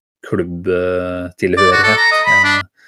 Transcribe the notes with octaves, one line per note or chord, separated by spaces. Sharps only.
D5
F#4
A4
A#5
D#5
B5
D4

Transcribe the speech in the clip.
klubbtilhørighet. Uh,